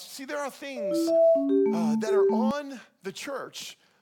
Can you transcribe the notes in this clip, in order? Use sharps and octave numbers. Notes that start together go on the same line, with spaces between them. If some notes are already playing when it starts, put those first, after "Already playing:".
D5
E4
E5
C#4
G4
A3
G4
A3